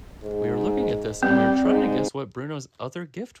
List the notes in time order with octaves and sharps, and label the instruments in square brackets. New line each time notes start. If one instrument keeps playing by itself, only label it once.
[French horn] G#2
[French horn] G3 [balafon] C4
[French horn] G#2